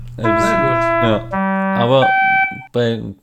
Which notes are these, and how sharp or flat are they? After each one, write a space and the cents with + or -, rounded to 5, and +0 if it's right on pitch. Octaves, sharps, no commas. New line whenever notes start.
E4 +25
G3 -30
G5 -25